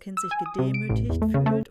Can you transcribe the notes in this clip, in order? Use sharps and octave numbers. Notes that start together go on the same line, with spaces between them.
E6
G#5
D#6
C3
D7
A1
E2
A3
C#3
A3